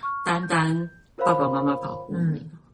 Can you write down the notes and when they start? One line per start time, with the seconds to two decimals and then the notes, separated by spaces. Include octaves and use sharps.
0.03 C#6 F6
0.43 G6
1.18 F4 A#4 C5 C#5 F5 B5